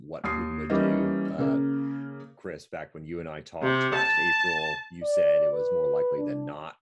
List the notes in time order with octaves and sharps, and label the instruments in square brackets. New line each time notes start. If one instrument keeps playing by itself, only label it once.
[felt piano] D#2 D#6 C7
E3 G3 A#3 C#4 D#4
C#3 A#3
[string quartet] C3
A5
[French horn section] D5
B4
D4